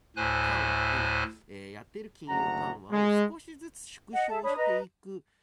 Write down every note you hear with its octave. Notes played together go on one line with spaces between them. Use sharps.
D2 A2 C5 G#5 F#6
F#1 D2 F#5 A#5
G#3
D#5 F#5
G#4 A4 E5 A5
D4 C#5 B5 D#6
B4 D#5 A#5